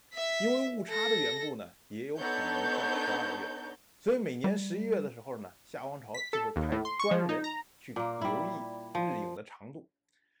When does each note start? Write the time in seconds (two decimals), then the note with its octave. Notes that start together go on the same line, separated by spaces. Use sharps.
0.14 E5 B6
0.88 A4 A#6
2.17 B3 D4 D#4 A4 C#5 G6
4.44 G3
6.14 B6
6.33 A4
6.56 D#2
6.72 A2
6.85 C6
6.99 C#6
7.11 F3
7.29 D#4
7.44 A#5
7.96 A#2 A#3
8.21 G3 E4
8.95 F3